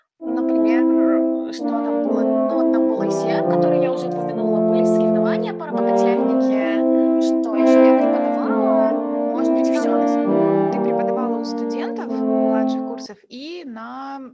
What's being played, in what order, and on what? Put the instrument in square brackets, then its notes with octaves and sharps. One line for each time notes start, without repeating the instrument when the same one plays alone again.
[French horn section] C4 E4
A#3 D4
A3 C4
C4 E4
E3 G3
D3 F3
D3 F3
F3 A3
G3 A#3
A3 C4
C4 E4
C4 E4
A#3 D4
A3 C4
A#3 D4
C4 E4
A#3 D4
E3 G3
G3 A#3
A#3 D4
A3 C4